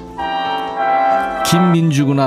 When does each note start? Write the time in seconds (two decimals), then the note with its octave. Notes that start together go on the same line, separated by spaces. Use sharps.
0.18 G3 C#4 E4 G4 G5 A#5
0.76 G3 C#4 F4 E5 G5
1.34 A#3 C#4 E4 E5 G5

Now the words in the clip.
김민주구나.